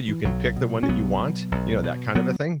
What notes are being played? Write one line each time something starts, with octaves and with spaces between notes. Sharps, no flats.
E3
B1 F#3
B2
C#4
B1 F#3 B3
B2
B1
B2
F#3 B3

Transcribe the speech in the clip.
You can pick the one that you want, you know, that kind of a thing.